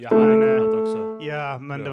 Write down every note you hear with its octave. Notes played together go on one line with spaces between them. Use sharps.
A3